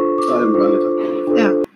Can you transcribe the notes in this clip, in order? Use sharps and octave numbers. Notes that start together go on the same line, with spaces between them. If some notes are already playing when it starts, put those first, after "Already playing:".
Already playing: D4 F4 A4 C5 C#6
D6
D4 F4 A4 C5
D4 F4 A4 C5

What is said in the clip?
Det er vi veldig takknemlige for. Ja.